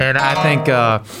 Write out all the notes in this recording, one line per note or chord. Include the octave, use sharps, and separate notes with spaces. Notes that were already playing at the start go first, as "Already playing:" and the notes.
D#4
A#3
D#3
F#3
C3